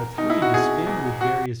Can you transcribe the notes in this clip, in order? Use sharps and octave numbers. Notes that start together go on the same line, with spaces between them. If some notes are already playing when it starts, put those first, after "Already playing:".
Already playing: E2 A#4
B2 D#4
E4
F#4
B2 G#4
E2
F#4